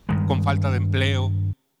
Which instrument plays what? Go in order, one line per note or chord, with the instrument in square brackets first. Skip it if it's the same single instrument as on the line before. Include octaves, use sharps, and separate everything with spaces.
[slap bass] G2 D#3 G#3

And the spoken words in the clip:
con falta de empleo,